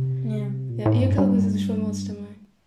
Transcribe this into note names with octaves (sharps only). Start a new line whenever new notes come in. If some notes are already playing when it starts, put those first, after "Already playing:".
Already playing: C3
A#2
A2
G2
G2